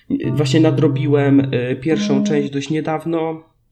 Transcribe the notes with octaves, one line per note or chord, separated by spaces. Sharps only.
C3
G#3